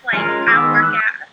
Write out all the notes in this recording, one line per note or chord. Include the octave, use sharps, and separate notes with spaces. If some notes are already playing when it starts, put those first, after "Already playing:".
G#3 C#4 F4 A#4 F5
D#3 G#3 B3 D6 E6
E6 F#6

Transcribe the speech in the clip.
Like I'll work out.